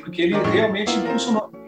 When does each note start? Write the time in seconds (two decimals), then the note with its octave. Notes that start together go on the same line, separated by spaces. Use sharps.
0.32 D#3 G#3 G4 A#4 D5
0.44 A2 C#3 F3 G#3
0.62 A6
0.87 A#3 B3 E4 F4
1.05 C4 F4 A#4